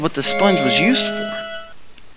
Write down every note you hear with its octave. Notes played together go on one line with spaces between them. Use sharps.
G#3 C#5 F5
E5 F#6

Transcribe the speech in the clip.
what the sponge was used for.